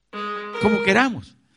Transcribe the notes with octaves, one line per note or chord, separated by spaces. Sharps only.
G#3
A#4